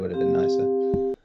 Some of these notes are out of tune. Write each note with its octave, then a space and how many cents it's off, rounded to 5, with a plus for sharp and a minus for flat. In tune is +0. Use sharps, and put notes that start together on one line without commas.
C4 +0 G4 +20 F5 +5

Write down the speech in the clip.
would have been nicer.